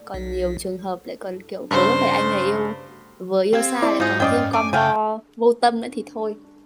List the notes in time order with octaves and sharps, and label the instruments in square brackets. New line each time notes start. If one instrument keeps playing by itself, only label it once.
[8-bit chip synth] B1
[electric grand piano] G2 C#3 [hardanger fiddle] C5
[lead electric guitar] C4 [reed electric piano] G4 F5 G#6
[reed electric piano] E4 [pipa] D5
[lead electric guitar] G#2 [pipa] F3 G#4 [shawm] D#4
[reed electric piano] F#2 C#4 [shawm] F4 [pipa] D5 D#5 G5
[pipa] D4 [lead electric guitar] G#5 [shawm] D6
[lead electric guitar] C#3 [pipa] A3 F5 G#5 [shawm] G5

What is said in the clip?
Còn nhiều trường hợp lại còn kiểu vớ phải anh người yêu vừa yêu xa lại còn thêm combo vô tâm nữa thì thôi